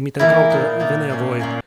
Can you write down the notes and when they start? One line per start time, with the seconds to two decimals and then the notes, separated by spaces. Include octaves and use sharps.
0.19 E3 A#3 E4 A#4
0.50 A#2 A#3 D#4
0.80 A#2 A#3 D#4
1.10 A#2 A#3 C#4
1.40 A#2 A#3 C#4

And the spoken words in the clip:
miten kautta Venäjä voi,